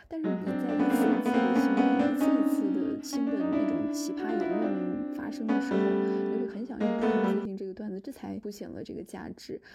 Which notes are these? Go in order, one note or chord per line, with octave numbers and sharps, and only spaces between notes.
F#3 G#3
C4 D4
C4 D4
B3 C#4
A#3 C4
A3 B3
A3 B3
B3
A#3 C4
B3 C#4
B3 C#4
C4 D4
C#4 D#4
C#4
D4
D#4
D4 E4
F#4
F4
E4
D#4
C4 D4
B3 C#4
G3 A3
G#3 A#3
A3 B3
G3 A3